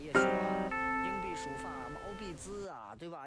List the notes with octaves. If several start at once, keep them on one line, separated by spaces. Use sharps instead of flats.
F#3 G3 C4 D#4 G4 F6
A4